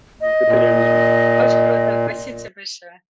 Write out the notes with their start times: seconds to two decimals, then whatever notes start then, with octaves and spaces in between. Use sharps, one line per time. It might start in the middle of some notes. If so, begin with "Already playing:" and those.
0.21 D#5
0.48 A#2